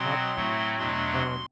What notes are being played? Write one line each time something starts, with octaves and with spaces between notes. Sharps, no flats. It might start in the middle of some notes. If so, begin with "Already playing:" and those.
Already playing: B2 F#3 C4 C6
A2 F#3 A3 C4
E2 B2 F#3 A3 D4 C6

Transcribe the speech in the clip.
आप um,